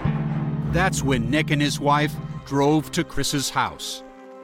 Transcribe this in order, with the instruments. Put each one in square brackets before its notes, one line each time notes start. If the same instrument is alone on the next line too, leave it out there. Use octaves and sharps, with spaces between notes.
[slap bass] D3 E3 A3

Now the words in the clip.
That's when Nick and his wife drove to Chris's house.